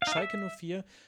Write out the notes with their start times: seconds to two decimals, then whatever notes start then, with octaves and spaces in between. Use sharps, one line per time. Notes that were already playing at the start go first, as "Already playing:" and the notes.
0.02 F5
0.07 D#4
0.12 F5
0.17 A4
0.22 E5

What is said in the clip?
Schalke 04